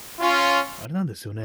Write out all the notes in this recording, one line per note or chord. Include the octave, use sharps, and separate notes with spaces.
C#4 F4